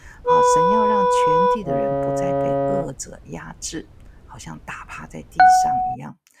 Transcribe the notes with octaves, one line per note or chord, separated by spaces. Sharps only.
B4
C#3
F#5